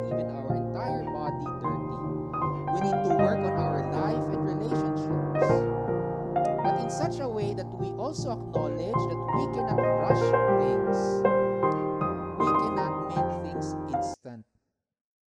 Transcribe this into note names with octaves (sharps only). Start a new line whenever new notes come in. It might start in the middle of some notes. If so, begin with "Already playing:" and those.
Already playing: A#1 A#2 A#4 C5
A#2 D#5
A#1 F5
A#5
D#2 G5
A#5
F1 A#5
D#6
D#2 C6
D#2
D#6
G1 C6
G5
G3 G5
F5
F5
G2 D#5
G1
D#3
D#3
D#3
G1
D#5
C5
A#1 A#4
F3 A#4
F3
F5
D#5
A#5
F3 G5
A#1
A#1
A#1 G4
A#1
A#1 C5
A#1 C6
A#5
A#1 C6
G5
A#1
C5
D#5
A#1 C5
A#4
C5
G3 G4
G3 A#4
G3 C5
D#3 C6
F2 D#6
D#3 C6
D#6
C6
D#3 A#5
F2 G5
D#3
F5